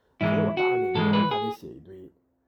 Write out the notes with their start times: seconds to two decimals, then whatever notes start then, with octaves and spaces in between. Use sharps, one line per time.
0.21 G#2 E3 G#3 E4
0.57 F#4
0.95 G#2 E3 G#3 A4
1.13 B4
1.31 G#4